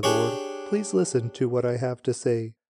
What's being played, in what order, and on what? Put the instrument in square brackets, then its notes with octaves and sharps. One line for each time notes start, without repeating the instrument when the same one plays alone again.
[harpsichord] D4 G4 G#4 C#5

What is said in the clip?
lord. Please listen to what I have to say.